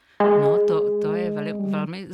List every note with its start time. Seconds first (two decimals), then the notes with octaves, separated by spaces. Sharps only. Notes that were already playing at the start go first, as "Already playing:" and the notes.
0.20 G#3
1.59 G3